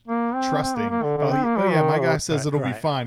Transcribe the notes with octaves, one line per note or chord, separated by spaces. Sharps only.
A#3
C4
C4
A#3
A#3
D3
D3
C4
A#3
G3
D#3
C3